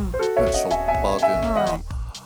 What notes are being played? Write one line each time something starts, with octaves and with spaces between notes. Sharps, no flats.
C5
F#4 A4
C#5 E5
D#5 F#5
E5 G#5
E5 G#5
E5 G#5
D#5 F#5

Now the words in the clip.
うんゆるショッパーというのかな、はい。